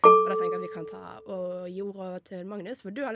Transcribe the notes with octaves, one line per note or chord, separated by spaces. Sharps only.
A4 D6